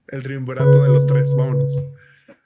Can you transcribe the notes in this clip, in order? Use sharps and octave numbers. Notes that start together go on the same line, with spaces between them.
C#3 B4